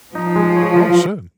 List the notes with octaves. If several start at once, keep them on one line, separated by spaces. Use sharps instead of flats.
F3 D#4
G#3
C#5
F4